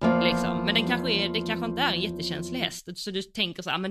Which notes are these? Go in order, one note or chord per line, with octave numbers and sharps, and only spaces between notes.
E2 F3 A#3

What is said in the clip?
Liksom. Men den Mm. kanske är, det kanske inte är en jättekänslig häst, så du tänker så här, men